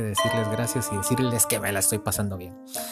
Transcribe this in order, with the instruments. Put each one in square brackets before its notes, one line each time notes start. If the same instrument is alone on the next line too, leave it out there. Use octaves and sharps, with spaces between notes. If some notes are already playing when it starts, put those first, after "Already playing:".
[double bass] D4 [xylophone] E5 C6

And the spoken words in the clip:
de decirles gracias y decirles que me la estoy pasando bien.